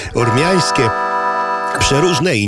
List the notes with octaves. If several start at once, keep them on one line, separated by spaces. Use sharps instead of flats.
G3 B3 E4 A5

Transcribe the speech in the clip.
ormiańskie przeróżne i